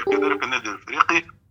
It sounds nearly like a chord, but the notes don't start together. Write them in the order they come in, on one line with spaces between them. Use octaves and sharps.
G4 G#4 D4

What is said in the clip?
كذلك النادي الإفريقي